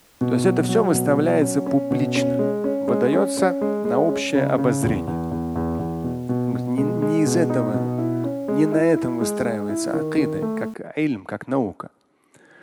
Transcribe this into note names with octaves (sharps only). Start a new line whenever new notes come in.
B2
F#3
F#3
B2
F#3
C#4
C#4
B2
C#4
G#3
C#4
G#3
C#4
C#4
G#3
G#3
C#4
C#3
C#3
E2
E2
E2
E2
E2
B2
B2
B2
G#3
G#3
B2
D#4
B2
E4
C#4
G#3
E4
E4
G#3
G#3
E4
D#3
D#3
A3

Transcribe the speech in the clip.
То есть это все выставляется публично, выдается на общее обозрение. Он говорит, не, не из этого, не на этом выстраивается акида, как ильм, как наука.